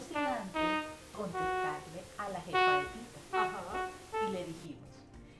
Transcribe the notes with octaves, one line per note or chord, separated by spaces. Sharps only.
D4
D#4
F#4
F#4
F#4
F#4
A4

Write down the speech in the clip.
sin antes contestarle a la jefa de Tita. Ajá. Y le dijimos,